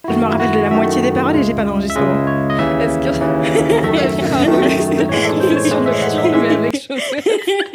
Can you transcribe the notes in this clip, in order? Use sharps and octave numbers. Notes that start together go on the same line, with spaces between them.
E4
F#2 D#3 A3 F#4
E4
F#4
F#2 D#3 A3 E5
C#2 C#3 G#3
E5
C#2 C#3 G#3 D#5
C#5
D#5
D#2 C#3 E3 E5
D#2 C#3 E3
F#2 D#3 A3 E5
F#2 D#3 A3
A2 E3 G#3 C#5
A4
C5
C#5
A2 E3 G#3 D#5
E5
F#5
E5
A2 E3 G#3 E5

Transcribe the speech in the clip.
Je me rappelle de la moitié des paroles et j'ai pas d'enregistrement. Est-ce que- qu'on pourrait faire un remix de Confession nocturne mais avec Joseph